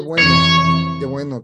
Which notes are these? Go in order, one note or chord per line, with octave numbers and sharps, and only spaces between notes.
F2 C3 E3 C#5